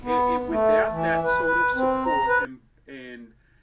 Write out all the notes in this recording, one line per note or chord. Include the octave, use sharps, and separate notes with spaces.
B3
A3
E3
B4
B4
C4
A#5
B4